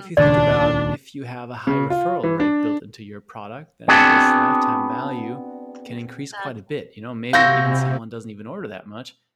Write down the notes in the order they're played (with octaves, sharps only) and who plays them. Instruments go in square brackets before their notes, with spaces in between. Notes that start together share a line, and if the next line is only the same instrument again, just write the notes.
[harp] D#1 C#2 A6 [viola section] D4 [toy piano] D5
[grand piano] C#3
F4
E3
D4
[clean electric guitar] B3 C4 D4 F#4 G#4 A5
[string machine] C3 [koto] C4 E4 F#4 [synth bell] F5 [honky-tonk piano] G6 A#6